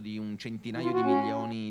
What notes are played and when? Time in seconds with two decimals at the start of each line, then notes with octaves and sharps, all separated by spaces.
0.73 E3
0.83 F4
0.93 F#4
1.03 C#4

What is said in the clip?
di un centinaio di milioni